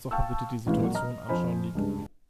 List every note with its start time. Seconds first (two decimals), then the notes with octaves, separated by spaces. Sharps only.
0.11 F5 G5 A5 C#6 E6
0.66 E1 A1 E3 F5
0.82 A#2 F#3
0.95 D#5 A#5 F6
1.29 F2 F3 C5 D#5 G#5 B5
1.75 C#2 G2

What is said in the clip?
doch mal bitte die Situation anschauen, die du